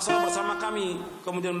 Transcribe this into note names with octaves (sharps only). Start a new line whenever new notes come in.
F4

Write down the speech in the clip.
salat bersama kami. Kemudian